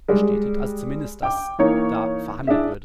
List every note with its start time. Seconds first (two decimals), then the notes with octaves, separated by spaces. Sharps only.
0.08 G3 G#3
1.23 G5 D6
1.58 E3 A#3 D#4 C#5
2.47 D4 E4 G#4 E5